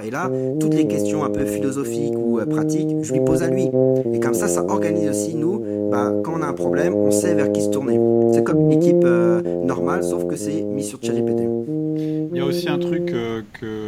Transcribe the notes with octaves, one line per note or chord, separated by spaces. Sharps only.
C3
D#3
G#2
A#2
D#3
C3
C3
C3
A#2
F2
G#2
A#2
G#2
F2
F2
G#2
G#2
A#2
D#3
F3
F2
F2
G#2
A#2
D#3
F3
F3